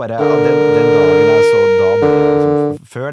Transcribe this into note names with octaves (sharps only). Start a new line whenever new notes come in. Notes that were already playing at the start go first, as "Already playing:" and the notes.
D3 A#4
D3